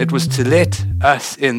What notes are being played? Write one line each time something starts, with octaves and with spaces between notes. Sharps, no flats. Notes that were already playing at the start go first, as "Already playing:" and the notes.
Already playing: E3
C3
A#2
G#2
G2
G2
F2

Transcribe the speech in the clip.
It was to let us in.